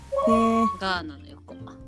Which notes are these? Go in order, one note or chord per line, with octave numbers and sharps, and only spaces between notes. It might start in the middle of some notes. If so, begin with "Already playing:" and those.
C#5
C#6
D#5
C#6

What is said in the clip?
へえガーナの横。